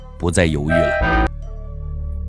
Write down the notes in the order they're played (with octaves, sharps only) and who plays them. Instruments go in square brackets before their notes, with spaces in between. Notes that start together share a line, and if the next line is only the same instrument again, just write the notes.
[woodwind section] D#5 E5 G5
[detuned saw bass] A1 [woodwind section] A2 D#4